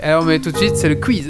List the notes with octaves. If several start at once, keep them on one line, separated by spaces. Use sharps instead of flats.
C4
E2 G2 D3 G#3 A#4 D#6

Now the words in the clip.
Alors, mais tout de suite, c'est le quiz.